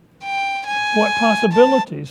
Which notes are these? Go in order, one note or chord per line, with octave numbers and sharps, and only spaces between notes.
G5
G#5
A5